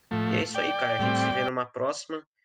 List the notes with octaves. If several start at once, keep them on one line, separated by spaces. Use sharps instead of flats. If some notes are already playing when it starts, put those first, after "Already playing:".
A2 F3 A3
D5 G5
A2 G3 C4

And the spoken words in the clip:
E é isso aí, cara. A gente se vê numa próxima.